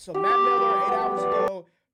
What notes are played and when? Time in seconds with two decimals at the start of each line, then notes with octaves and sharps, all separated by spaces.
0.14 G4
0.30 G5
0.43 B4
0.58 G3
0.70 B5
0.88 B3
1.01 B3
1.17 D5
1.32 A3